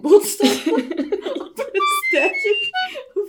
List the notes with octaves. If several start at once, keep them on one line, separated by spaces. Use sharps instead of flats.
D6
C7
E7
C#7
F7
F#5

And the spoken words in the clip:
boot staan? op een stijger? Of